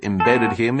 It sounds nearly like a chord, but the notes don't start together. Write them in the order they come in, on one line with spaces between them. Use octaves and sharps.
A4 C5 A#3 F#4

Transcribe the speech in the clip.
embedded him